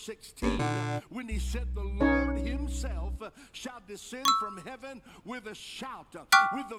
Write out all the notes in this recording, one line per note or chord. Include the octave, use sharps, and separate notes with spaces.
G1 G2 A#3 C#4
A#2 D3 D5 F#5
B1
C#4 D#4 C#5
C#6 E6
G5 C#6 D6 F6 F#6 B6